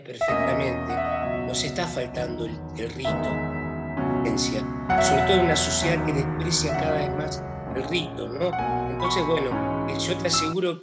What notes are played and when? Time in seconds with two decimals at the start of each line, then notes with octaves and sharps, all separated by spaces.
0.21 E5
0.28 E2 B2 A#3 C#4 D#5
0.90 F#5
0.97 E5
1.05 D#5
1.12 E5
1.20 C#2 B2 F#3
2.13 F#1 E2 D#3
3.04 F#1 E2 D#3 G#3 B3 E5
3.97 C#2 B2 F#3 C#4
4.89 F#1 E2 B2 F#3 F#5
4.98 E5
5.06 F#5
5.82 E1 D#2 D#3
6.69 E5
6.74 C#2 C#3 F#3 F#5
7.66 A#1 A#2 G#3 C#4
8.53 F#5
8.58 B1 B2 A#3 G#5
9.00 B5
9.04 C#6
9.51 G#2 E3 G#3 C#4
10.33 E6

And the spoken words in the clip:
perfectamente, nos está faltando el, rito, esencia, sobre todo en una sociedad que desprecia cada vez más el rito, ¿no? Entonces, bueno, eh, yo te aseguro